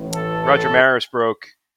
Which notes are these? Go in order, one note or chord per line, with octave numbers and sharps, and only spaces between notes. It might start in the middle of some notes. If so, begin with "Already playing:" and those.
Already playing: A1 A2 E3
A4
A4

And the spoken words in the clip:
roger maris broke